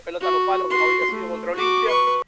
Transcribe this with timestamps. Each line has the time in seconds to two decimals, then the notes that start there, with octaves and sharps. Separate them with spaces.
0.21 F#4
0.70 F#4 C6
1.11 A3
1.54 F#4 D6
1.87 B4 C#6